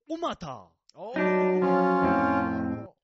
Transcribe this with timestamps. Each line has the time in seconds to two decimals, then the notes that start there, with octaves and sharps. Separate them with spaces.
1.16 F#3 G3 D4 D#4
1.62 F3 C#4 F4
2.02 F2 A2 C4